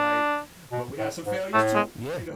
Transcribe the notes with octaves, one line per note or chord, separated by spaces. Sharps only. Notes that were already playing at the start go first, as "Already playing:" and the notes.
Already playing: D4
B2
A2
G#2
A2 A3
G#3